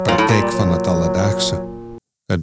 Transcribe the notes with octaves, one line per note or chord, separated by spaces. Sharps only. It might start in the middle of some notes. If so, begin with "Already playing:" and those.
Already playing: F#3
A#2
A2
A#2
G3
F#3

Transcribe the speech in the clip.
praktijk van het alledaagse, het